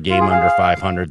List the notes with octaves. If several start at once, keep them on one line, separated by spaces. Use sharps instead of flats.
F4
G#4
F5
F5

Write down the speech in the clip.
game under 500.